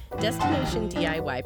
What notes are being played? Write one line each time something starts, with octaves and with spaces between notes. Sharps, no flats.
A2 E3
F#1 G2 F#5 A5 C6
F1 D#2 D#3
F3
F2 D4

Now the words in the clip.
Destination DIY